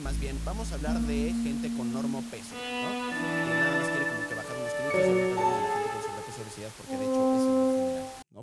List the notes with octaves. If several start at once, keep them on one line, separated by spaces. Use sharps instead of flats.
A1
A#3
B3
E3 D4 A6
A4 D5
F#3 C#7
G#4 A4 A5
C4